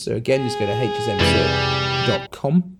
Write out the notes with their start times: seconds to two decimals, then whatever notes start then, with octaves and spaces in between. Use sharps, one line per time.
0.29 G#4
1.19 F2 G#2 C3 E3 G3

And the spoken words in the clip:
So, again, just go to hsmsearch.com